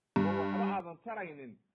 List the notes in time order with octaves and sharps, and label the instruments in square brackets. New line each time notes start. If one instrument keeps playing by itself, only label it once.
[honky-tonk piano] G2